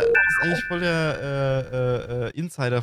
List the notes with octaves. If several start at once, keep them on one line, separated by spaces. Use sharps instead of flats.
F#6 G6 A6 D7 E7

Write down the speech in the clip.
das ist eigentlich voll der äh, äh, äh, Insider